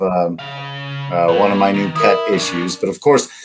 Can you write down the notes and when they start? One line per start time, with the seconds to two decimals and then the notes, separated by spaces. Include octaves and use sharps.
0.39 C#3 F5
1.28 A2 B4
1.52 A#3
1.74 D#3
1.96 E4 A#4 D#6
2.33 C#4 D4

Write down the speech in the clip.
Um, uh, one of my new pet issues. But of course,